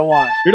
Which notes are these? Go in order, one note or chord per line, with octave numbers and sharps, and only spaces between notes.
A5